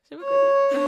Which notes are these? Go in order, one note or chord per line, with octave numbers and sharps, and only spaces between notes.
C#5